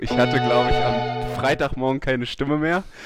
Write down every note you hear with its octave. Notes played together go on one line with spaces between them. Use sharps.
B2 A4 D#5 F#5